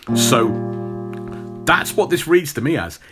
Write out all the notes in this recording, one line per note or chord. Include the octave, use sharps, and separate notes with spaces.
A#2 G3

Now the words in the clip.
So that's what this reads to me as.